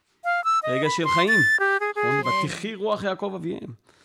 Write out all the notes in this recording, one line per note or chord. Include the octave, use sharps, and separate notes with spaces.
F5
E6
D#5
B5
C6
A6
G4
G#4
G#4
C6